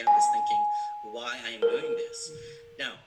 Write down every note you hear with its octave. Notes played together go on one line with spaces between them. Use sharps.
G#5
A#4